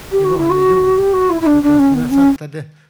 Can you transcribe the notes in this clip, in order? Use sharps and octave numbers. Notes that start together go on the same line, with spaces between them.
G4
F#4
E4
F#4
G4
F#4
E4
E4
D4
D4
C#4
B3
C#4